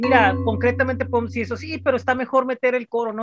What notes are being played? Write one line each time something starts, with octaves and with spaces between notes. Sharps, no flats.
F#2 C4 C#4 B4